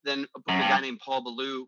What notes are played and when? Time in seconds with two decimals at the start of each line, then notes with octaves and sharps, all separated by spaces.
0.49 F#2
0.61 G2